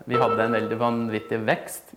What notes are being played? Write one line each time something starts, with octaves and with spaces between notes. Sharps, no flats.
A#4 E6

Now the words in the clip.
Vi hadde en veldig vanvittig vekst.